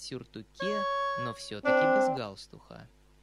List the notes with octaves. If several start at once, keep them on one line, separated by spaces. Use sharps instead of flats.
C#5
C4 D4